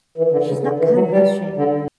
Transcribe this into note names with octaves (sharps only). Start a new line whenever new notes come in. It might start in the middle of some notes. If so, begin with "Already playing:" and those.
E3
D3
C#3
D3
E3
F#3
G3
D3